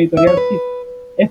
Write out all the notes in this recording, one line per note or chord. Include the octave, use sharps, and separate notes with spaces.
E5
C#5
B4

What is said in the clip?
Editorial CIT. Es